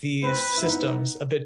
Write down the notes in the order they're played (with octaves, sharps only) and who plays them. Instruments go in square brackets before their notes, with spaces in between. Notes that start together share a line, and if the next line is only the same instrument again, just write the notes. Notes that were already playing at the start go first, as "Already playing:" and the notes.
[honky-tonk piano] C4 [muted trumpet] B4
[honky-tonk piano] E4
B3 D#4